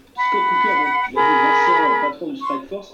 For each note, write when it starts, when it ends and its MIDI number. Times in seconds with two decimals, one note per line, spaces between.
0.16 1.05 78
0.16 1.05 83
1.14 2.07 68
1.14 2.07 70
1.14 2.07 83
2.42 2.54 84
2.42 2.54 85